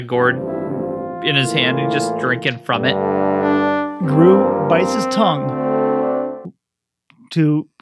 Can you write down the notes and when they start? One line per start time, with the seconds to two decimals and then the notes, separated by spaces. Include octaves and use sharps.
0.11 A1 G2 F3 C4 G4
0.45 E4
0.77 F4
1.42 A2 E3 A#3
2.72 G2 D3 A3
3.38 D4
4.03 G2 F3 A#3 C4
4.68 C4
5.34 D2 D3 A3 C4
5.99 D4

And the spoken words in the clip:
gourd in his hand. And he's just drinking from it. Gru bites his tongue to